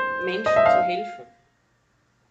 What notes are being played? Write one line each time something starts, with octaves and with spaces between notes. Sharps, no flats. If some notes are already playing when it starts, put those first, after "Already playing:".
Already playing: C5
D#5
E5
F5